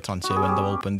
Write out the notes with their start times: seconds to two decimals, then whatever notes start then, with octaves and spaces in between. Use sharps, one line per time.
0.24 F#4
0.30 B3
0.36 G#4
0.43 C#4
0.49 G4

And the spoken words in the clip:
transfer window opened.